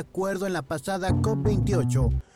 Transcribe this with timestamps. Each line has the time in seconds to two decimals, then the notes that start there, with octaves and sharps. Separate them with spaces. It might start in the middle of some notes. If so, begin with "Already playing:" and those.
1.09 F#2 C3 A#3 D4
1.26 C#3
1.45 A#1 A2 C#3 B3
1.72 B2
2.01 C2